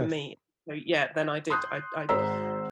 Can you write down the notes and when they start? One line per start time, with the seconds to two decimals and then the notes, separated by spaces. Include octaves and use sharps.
1.50 C6 D#6 F#6 G6
2.09 G#1 G#3 C5 A#5 E6 B6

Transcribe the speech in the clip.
for me so yeah then i did i i